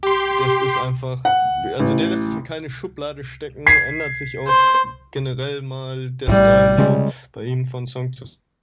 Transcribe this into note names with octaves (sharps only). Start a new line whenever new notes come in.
G4 C6
F#5
A1
G#6 B6 C7
C5
A#1 A2 G3
C#3 G#3 C#4